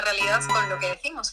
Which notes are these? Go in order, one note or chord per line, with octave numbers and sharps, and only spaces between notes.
C#3 B5
B5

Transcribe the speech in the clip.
realidad con lo que decimos,